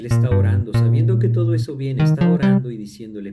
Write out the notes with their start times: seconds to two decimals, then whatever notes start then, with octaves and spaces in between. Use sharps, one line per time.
0.11 A#2
0.31 G2
0.74 A#2
2.00 D#3
2.21 F3
2.43 G3